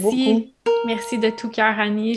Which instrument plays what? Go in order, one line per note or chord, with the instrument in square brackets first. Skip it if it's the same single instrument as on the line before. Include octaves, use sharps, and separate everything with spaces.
[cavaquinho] A#4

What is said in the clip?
beaucoup. Merci de tout cœur, Annie.